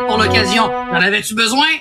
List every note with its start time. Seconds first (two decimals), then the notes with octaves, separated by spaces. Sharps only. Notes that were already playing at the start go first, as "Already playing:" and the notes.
Already playing: B3
0.11 F#2 F#3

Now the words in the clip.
pour l'occasion. J'en avais-tu besoin?